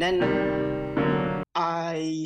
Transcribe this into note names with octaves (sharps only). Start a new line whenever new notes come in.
C3 D#3 G3
D3 F#3 A#3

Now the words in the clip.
then i